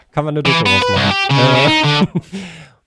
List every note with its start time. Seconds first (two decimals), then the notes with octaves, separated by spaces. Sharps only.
0.46 E3
0.66 B3
0.82 B4
0.97 C2
1.11 G4
1.31 C#3
1.55 C#3
1.67 D#4
1.84 D3